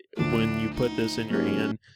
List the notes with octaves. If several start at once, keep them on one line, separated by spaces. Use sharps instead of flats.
D2 D3 F3 A3 D4
D#4
F#3 A#3 C#4 D#4 G4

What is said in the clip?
when you put this in your hand,